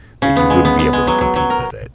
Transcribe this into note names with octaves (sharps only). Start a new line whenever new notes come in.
C#3
B3
G#3
B3
B3
G#3
F#3
F#3
F#3
A#4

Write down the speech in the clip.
that you wouldn't be able to compete with it.